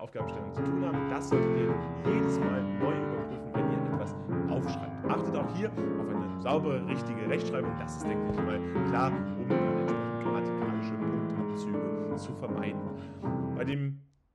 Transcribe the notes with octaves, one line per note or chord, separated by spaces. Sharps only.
F1
F2 C#3
C#2
C3 F3 A3
E2
C#3 F#3 A3
G2
D3 G3
D2
C3 D#3 G#3 C#4
G1
F2 C#3 F3
G#1
G#2 E3 G3 C4
A#1
G#2 F3 A3 C#4
F#2
D3 F#3
A#2
F3 A3
D#2
D#3 G#3
F2
C#3 F#3
G2
D3 F3 A3 C4
A#2
F3 A#3
A2
E3 G#3
G#2
E3 A3 D4
G1
G2 D#3 G#3 C4
F#1
F2 C3 E3 G3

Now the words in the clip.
Aufgabenstellung zu tun haben. Das solltet ihr jedes Mal neu überprüfen, wenn ihr etwas aufschreibt. Achtet auch hier auf eine saubere, richtige Rechtschreibung. Das ist, denke ich mal, klar, um dann entsprechend grammatikalische Punktabzüge zu vermeiden. Bei dem